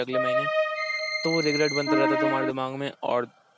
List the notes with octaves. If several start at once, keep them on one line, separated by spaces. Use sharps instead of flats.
D#5
C7
D#4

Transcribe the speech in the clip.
अगले महीने। तो वो रिग्रेट बनता रहता है तुम्हारे दिमाग में और